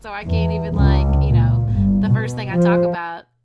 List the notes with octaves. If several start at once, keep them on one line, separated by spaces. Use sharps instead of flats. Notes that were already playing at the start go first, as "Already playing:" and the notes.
E2
C#2
A#2
G1
B2
F3